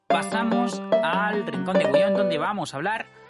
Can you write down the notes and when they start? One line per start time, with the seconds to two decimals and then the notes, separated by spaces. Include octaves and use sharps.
0.10 G3 F5
0.32 G3
0.51 G3
0.73 G3
0.92 A#3 E5
1.13 F#3
1.33 A#3
1.54 F#3
1.75 G3 D5
1.84 D#5
1.94 G3 D5
2.15 B3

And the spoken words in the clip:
Pasamos al rincón de Gullón donde vamos a hablar